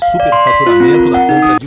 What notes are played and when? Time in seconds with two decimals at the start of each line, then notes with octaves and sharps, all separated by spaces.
0.02 F5
0.20 D5
0.32 C6
0.47 B6
0.67 F4
0.80 C4
0.94 A#4
1.14 F#5
1.29 D#4
1.42 D#6